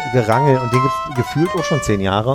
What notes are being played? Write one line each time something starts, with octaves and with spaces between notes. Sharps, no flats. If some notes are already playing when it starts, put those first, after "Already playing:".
Already playing: F#5 A5
F5 A#5
E5
C6
F#5
F5 B5
F#5
G5
D#5 C6
D5 C#6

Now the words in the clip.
Gerangel und den gibt's gefühlt auch schon zehn Jahre.